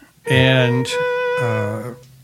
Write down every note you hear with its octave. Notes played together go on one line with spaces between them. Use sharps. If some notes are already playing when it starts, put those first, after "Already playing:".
A#4
A#4
B4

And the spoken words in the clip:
and uh,